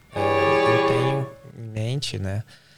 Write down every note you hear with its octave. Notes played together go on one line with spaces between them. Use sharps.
E3 G3 G#4 C#5 D5